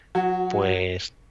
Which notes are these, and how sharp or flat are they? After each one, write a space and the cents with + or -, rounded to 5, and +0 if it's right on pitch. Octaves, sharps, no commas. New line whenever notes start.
F#3 -30 F#4 +0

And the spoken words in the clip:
pues